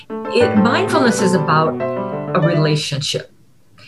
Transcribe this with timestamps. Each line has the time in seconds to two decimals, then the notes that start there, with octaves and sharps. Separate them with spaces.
0.10 A3
0.25 A3 A4 C5
0.40 A2 B4 D5
0.56 A2 A4 C5
0.71 A2
0.87 B2
0.93 G4
1.01 G3 A4
1.10 B4
1.18 B2 A4 C5
1.34 G3
1.49 B2
1.65 B2
1.80 B2 C5 E5
1.96 G3
2.12 D3
2.27 D3
2.42 G3 D5
2.54 G3 E5